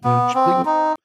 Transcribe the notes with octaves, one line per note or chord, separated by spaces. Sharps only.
B3
C4
D#4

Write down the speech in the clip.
Mhm. Ich spring,